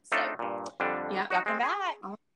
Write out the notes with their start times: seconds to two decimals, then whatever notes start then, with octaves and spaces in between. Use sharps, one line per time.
0.12 A3 C4 D4 D#4 F4 A4
0.39 G2 A#2
0.80 F2 D3 G3 D4
1.30 D#4 F#4
1.46 G#3 C4
1.63 G#4